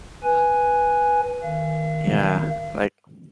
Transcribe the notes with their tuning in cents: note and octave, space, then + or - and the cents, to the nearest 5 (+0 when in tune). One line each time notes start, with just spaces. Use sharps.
B4 -5 G#5 +0
D#3 +0 F5 -45